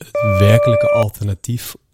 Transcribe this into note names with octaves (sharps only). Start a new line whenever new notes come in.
D5